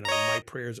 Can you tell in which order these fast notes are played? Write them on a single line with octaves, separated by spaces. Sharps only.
A#5 C#5 D#5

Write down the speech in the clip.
know, my prayers